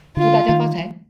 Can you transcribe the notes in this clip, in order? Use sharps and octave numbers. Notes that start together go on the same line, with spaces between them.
D3 F4
D#3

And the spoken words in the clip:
祝大家发财。